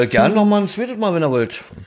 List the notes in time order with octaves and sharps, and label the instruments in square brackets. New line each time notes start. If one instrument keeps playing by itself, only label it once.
[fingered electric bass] G#3